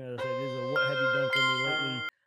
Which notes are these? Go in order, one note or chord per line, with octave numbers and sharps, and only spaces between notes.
C5
F6
C6 C7 G7
D#3